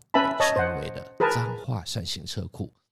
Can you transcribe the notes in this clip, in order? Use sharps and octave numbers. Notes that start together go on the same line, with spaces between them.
C#4 B4 E5 G#5 A5 B5
C#5 D#5 A5
C5 F#5
G#4 A#4 B4 G#5 A5